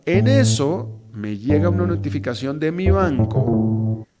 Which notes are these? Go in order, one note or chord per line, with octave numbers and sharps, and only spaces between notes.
A2
G2
F2
G2
A2
C3
A#2
A2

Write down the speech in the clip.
En eso me llega una notificación de mi banco